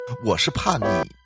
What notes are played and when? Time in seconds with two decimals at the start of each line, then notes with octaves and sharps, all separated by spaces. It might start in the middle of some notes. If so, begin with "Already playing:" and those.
Already playing: B4
0.82 B3 E4 G4 C#5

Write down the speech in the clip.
我是怕你